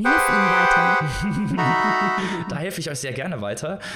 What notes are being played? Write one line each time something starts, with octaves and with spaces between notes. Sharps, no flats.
G4 G#4 B4 C5 F#5 G5
D#4 F#4 A4 E5 A#5 B5